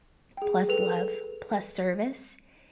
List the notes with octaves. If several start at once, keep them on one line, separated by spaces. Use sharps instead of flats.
G#4 G5
A4 B4 F7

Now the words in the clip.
plus love plus service